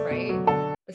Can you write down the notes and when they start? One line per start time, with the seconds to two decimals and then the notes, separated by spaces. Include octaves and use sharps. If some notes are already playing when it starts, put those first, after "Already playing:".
Already playing: A3 D5
0.11 B2
0.29 F#3
0.47 D3 A4